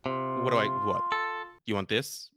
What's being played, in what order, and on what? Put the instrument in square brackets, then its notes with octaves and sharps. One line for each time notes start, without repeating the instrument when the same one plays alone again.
[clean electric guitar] C3 [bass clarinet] F4
[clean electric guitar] A4